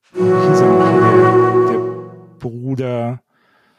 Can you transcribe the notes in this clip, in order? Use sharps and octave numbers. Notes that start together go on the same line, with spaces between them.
A#2 E3 F#3 F#4